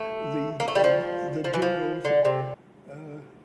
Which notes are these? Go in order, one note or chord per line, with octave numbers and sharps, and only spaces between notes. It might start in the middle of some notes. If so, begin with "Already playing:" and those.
Already playing: A3
A#3
A3
G3
F3
F3
E3
F3
D3
C3